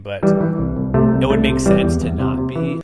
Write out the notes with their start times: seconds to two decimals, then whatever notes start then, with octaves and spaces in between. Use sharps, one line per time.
0.23 E3 G3
0.41 E3
0.59 C2
0.76 C2
0.94 C3 A3
1.13 C2
1.30 C2 A3
1.48 C3
1.66 E3 G3
1.84 E2
2.01 E2
2.19 C3
2.38 C3
2.56 E3